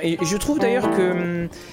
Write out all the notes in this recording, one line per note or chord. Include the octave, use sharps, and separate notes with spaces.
C#4
G3
E3 G3 A3 B3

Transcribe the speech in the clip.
Et je trouve d'ailleurs que hum,